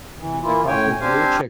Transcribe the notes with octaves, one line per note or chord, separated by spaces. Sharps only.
E3
E3 A#3 E4 F4
A2 C#4 C#5 G5 G#5
C4 D4 G4 C5 F5 G#5